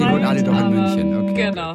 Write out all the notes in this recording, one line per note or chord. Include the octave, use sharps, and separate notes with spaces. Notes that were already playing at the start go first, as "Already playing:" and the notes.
Already playing: A2 F#3 A#3
G3
G3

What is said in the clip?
Ach, die wohnen alle doch in München, okay. Genau.